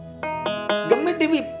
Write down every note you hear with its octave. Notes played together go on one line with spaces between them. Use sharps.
D#4
G#3
G#3
G#4